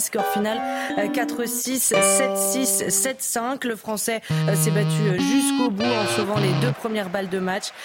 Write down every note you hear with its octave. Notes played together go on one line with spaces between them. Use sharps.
G#4 B4 D5 G5
C4 C#5 F5 G5
B3 C#4 D4 E4
A#3 B3
G3 D5
D#3
C#4
F4 D5
C#3 D#4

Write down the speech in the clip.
Score final 4-6, 7-6, 7-5. Le Français s'est battu jusqu'au bout en sauvant les deux premières balles de match.